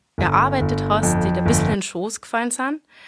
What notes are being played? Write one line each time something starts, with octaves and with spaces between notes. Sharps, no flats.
G1
G1
F2
G1